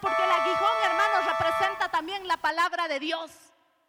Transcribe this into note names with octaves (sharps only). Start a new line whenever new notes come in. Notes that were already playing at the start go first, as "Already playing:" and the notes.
E5 A5 C#6 D6